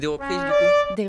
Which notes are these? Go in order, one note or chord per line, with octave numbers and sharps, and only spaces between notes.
C#4
D5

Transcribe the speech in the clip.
des, reprises du coup? Des